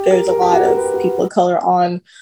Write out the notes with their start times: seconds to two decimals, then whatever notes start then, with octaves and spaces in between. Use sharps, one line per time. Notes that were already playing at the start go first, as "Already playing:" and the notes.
Already playing: G4
0.11 A#4
0.29 A#4
0.42 G4
0.53 F#4
0.66 A#4
0.76 B4
0.84 G4
0.94 F#4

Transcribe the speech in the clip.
There's a lot of people of color on